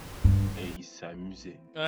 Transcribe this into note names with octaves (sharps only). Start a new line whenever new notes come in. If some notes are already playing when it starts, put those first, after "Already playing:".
G2